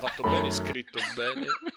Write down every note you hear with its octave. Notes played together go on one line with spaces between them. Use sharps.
F#2 D#3 F#3 A3 B5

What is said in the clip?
fatto bene, scritto bene.